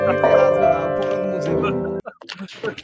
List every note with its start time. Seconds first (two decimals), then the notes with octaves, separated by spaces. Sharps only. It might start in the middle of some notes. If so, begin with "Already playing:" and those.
Already playing: G2 D3 G3 C5 D5
0.24 D5
0.34 C5
0.56 F5
0.62 E5
1.46 E2 E3 G3